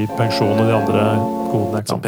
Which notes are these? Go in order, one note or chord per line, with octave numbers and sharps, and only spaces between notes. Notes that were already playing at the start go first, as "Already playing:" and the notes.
Already playing: A5
C#3 F3 A3 G5
G5
F#2 F#5
G5
C#3 F3 A3 G#5
A5
F#2 A5
C#3 F3 A3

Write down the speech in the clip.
pensjonene og de andre godene jeg Som kan.